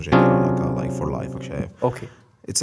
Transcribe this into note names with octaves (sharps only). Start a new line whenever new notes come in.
C3 F#3 C#4 D4 F4 G#4